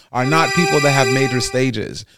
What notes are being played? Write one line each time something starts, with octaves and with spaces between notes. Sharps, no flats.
G4 B6 D7 D#7